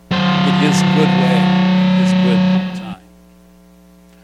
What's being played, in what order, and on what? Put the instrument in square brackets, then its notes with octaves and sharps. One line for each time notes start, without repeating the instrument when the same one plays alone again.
[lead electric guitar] F#3 C5